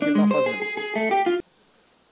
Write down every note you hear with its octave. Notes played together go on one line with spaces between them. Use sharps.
D4
G#3
C5
G#4
G#4
G#4
A3
G4
F4